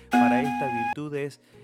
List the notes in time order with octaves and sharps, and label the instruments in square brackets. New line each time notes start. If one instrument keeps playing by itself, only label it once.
[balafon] B3 [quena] G#5
[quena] G#5